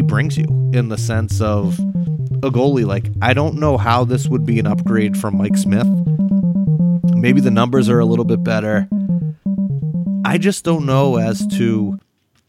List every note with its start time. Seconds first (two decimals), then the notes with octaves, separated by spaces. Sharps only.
0.01 D#3
0.13 C#3
0.25 C#3
0.37 D#3
0.50 C3
0.98 A#2
1.14 G2
1.31 G2
1.47 G2
1.63 F3
1.79 G3
1.95 F3
2.07 D#3
2.19 C3
2.31 C3
2.43 C#3
2.55 C3
2.67 D#3
2.80 C#3
2.92 A#2
3.04 G#2
3.16 G2
3.28 G#2
3.41 G2
3.52 D#3
3.64 F2
3.76 G2
3.88 G#2
4.01 A#2
4.13 C#3
4.25 D#3
4.37 D#3
4.49 C#3
4.61 D#3
4.69 G3
4.73 F3
4.86 G3
5.33 G3
5.50 G3
5.66 G3
5.83 G3
5.94 F3
6.06 D#3
6.19 G3
6.31 G3
6.43 F3
6.55 G3
6.67 D#3
6.79 F3
7.04 F3
7.28 G3
7.76 G#3
7.94 D#3
8.01 F3
8.25 F3
8.74 G3
8.92 G#3
8.97 G3
9.09 F3
9.21 D#3
9.46 G3
9.58 G3
9.70 C#3
9.82 D#3
9.94 F3
10.06 G3
10.67 F3
10.79 D#3
10.91 C#3
11.03 F3
11.16 F3
11.27 G3
11.40 G#3
11.52 G3